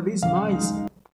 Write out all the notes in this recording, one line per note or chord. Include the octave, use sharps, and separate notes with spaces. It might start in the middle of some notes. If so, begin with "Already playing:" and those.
C#3 F5
G#3 D#4